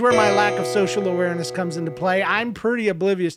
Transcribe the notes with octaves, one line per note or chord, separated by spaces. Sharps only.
B2 E4